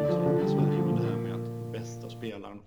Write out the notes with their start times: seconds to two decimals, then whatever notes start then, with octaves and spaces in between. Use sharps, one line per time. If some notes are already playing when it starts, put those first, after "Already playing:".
Already playing: D3 D5
0.09 F3
0.26 D3
0.42 G3
0.58 D3
0.75 F3
0.91 A#2